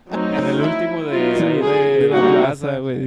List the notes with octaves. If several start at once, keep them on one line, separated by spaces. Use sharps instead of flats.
F#3 A3 C4 D#4
E4
F#3 B3 D#4 F4
G#4
D3 G3 A#3 D#4 F#4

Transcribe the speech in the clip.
En el último de Sí, ahí de, la, plaza, güey.